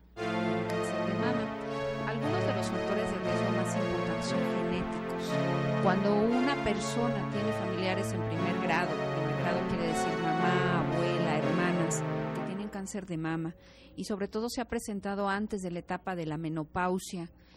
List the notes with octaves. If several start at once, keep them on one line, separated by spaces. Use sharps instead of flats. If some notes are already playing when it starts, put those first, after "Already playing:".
A2 F3 A3 F4 F5
D#5
C#3 A3
C#5
A2 F#3 A3 D#5
D#5
A#2 F3 A3 D#5
C#5
C3 F3 A3
C#3 F3 A3 D#5
C#3 A3 F4 F5
C#5
A2 A3 D#5
C#3 F#3 A3 C#5
D#5
C3 F#3 A3
F#4 F#5
C#3 F3 A3
D#5
C3 D#3 A3 C#5